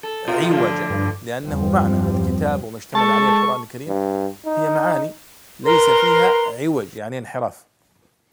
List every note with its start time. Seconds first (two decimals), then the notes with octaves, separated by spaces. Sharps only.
0.03 A4
0.28 B2 F4
0.49 A2 D3 F3
0.90 G2
1.45 E2 G2 F3 G3 C4
2.95 G#3 A4 A5 C#6
3.88 G2
4.46 D#4
5.66 A#4 B4 A#5 C6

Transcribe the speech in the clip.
عوجا لأنه معنى الكتاب وما اشتمل عليه القرآن الكريم هي معاني ليس فيها عوج يعني انحراف.